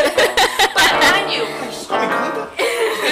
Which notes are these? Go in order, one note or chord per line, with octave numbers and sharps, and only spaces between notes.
B2
D2 D3 D#3 A#3 A4 D5
G1 G2 A#2 A3
C#3 F3 A#3 D#4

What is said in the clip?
but mind you. Oh, just call me Kunta.